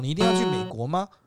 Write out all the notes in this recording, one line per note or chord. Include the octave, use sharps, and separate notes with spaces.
F#3